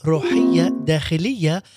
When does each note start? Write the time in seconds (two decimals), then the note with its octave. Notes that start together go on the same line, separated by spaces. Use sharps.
0.16 G4
0.23 F4
0.31 C4
0.39 A#3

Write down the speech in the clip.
روحية داخلية